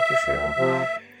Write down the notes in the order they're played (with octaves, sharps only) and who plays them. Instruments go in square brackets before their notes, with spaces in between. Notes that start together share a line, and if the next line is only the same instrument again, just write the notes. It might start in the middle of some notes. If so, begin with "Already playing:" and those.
Already playing: [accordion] E5
D2
C3 F3